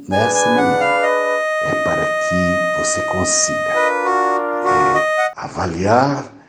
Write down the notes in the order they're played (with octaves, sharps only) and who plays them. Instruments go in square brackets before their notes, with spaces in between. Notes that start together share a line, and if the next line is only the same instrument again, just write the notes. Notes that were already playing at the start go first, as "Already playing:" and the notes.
[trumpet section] D4 G#4 B4 D5 [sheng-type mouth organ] G#5
[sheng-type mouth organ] G#5
F#5
F5
D#5
[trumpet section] D4 F4 A#4 D5 F5 [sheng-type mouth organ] B4
[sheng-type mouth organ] F#4
F#4
D#5
F#5